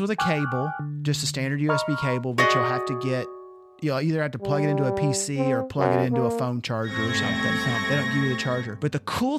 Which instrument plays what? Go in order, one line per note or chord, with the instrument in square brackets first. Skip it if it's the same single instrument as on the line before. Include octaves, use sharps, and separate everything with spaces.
[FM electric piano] G5 G#5 C#6 D6 F6 F#6
D3
D#5 A#5 B5 C#6 F6
[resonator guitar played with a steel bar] F#4 G#4 D5 D#5
[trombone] G3
C4
F#2
A#3
[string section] G1 A3 C4 C#6 G#6 A#6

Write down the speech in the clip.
with a cable, just a standard USB cable, but you'll have to get you'll either have to plug it into a PC or plug it into a phone charger or Yeah, something. something. They don't give you the charger. But the cool